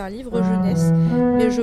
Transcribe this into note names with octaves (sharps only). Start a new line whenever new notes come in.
F#3
E3
B3